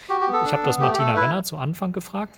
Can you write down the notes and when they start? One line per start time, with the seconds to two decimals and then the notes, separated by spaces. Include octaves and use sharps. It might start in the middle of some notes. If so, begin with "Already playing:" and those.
0.09 F#4 G4
0.21 G4
0.28 B3
0.33 A4
0.45 D4
0.63 B3
0.81 A3 G4
0.94 G4
0.98 A3 A4
1.16 E4 B4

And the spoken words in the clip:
ich habe das Martina Renner zu Anfang gefragt.